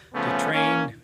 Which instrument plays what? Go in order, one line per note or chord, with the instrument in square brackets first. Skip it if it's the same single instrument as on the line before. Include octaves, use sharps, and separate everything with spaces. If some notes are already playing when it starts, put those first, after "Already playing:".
[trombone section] C#3 F3 A3 B3 C#4
A#3 C#4